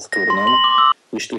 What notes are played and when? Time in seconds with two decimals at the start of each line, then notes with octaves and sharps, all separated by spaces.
0.12 A#6
0.30 C6
0.47 F#7
0.64 D6
0.78 E6